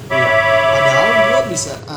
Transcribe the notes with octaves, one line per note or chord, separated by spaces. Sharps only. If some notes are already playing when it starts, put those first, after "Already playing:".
C#5 E5 B5 D6